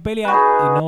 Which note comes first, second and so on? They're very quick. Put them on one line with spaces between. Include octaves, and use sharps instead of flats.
B4 F#4 D#4 G#4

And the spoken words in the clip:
pelear y no